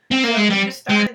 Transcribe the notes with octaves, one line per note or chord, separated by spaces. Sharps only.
C4
A#3
G#3
G3
G#3